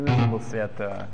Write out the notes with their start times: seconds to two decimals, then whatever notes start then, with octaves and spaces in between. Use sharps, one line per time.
0.08 B2
0.18 A#2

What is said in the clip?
нужен был свет э,